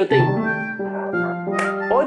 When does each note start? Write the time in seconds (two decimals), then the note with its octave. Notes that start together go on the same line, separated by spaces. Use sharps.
0.11 C3 A5
0.19 D#3
0.28 G3
0.36 A3
0.46 G5
0.79 G3
1.13 F3 F5
1.47 G3
1.53 D#5
1.64 F5
1.81 A5